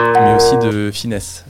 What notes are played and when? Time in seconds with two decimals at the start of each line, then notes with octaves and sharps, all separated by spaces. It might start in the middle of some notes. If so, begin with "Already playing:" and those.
Already playing: A#2 A#4
0.15 F#5
0.38 A#4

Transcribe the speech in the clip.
mais aussi de finesse.